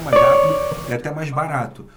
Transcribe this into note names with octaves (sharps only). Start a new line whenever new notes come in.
C#5 D5